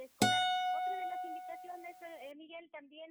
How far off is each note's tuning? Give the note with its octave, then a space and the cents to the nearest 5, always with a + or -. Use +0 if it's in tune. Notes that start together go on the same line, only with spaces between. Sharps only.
F#5 -15